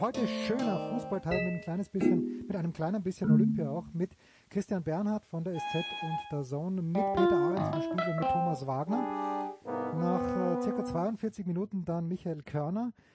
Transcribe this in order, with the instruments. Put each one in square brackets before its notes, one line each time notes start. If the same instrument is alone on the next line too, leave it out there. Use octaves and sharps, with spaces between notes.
[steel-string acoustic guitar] A3 [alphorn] C5 [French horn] D5
[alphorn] D#3 [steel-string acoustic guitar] C4
[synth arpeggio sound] C2 G#4 D#5 B6 E7
G#3 B3 D#4 F4 G4 G#4
D3 G#3 A3
[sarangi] G#5
[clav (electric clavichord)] G3
F4
G#1
E4
E5
C4
[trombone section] G3 D4 G4 G#4
C2 G#2 A#3 B3
B3 C4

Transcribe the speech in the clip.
Heute schöner Fußballteil mit ein kleines bisschen, mit einem kleinen bisschen Olympia auch, mit Christian Bernhard von der SZ und der Zone, mit Peter Ahrens vom Spiegel, mit Thomas Wagner. Nach äh, circa 42 Minuten dann Michael Körner.